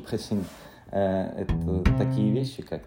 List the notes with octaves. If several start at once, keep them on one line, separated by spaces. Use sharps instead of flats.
E2
C3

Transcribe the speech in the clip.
прощения, э, это такие вещи, как